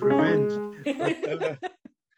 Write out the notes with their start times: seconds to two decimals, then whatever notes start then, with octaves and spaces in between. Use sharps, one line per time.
0.02 G#3
0.10 C#4
0.19 D#4
0.27 G#3